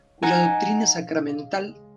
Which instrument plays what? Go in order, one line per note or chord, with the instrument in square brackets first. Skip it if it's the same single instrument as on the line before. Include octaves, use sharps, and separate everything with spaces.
[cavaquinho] D#4 F#5 G#5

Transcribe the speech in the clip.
cuya doctrina sacramental